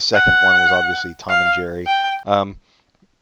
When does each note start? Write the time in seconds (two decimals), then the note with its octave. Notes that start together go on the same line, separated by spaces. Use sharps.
0.14 F#5
1.29 F5
1.87 G5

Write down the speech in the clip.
second one was obviously Tom and Jerry. Um,